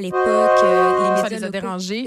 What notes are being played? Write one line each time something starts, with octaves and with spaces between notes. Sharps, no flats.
F#4 C5 D#5